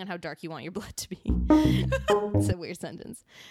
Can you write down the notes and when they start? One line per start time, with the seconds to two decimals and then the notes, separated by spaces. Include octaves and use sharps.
1.29 B1
1.50 D#4
1.64 C2
2.10 G#3
2.34 G#2